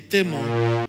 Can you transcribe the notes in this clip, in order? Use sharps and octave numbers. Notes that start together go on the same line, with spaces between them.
A#2